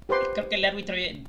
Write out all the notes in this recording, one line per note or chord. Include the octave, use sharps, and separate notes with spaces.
G4 B4 C5 C6 D6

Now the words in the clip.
creo que el árbitro